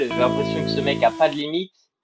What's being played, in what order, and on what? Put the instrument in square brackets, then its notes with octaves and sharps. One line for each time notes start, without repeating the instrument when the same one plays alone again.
[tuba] A1 [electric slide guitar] E4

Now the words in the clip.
J'ai l'impression que ce mec a pas de limite